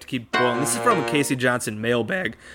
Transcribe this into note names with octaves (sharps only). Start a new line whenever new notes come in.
E4 F#4 C5 F#5
A#2
A#4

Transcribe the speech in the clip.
to keep Boylen. This is from a K.C. Johnson mailbag.